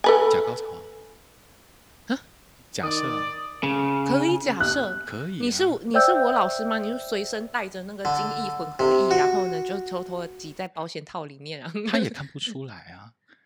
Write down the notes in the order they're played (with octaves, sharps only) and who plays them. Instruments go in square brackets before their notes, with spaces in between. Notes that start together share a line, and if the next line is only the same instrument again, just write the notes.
[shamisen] A4 B4 G#5
[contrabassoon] D#3 [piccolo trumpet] D5 [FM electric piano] D#6
[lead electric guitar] C#3
[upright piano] F#6
[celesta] C5 D5 E5 G5 E6 G6
[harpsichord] D3
C3
F#4